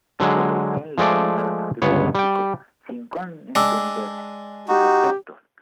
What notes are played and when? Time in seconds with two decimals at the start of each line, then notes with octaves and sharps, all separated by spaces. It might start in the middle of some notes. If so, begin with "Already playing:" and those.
0.20 D3 F#3 G#3
0.98 F3 G#3 A3 D5
1.82 G1 C#2 B3 C#5
2.15 G3 G5
3.55 G#3 D4 G5 D6 E6
4.68 D#4 F#4 G4